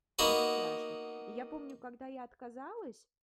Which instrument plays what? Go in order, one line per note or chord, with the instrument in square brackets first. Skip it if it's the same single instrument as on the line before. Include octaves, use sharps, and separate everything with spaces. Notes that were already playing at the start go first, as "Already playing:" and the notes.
[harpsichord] A#3 B3 D#4 F#4 B4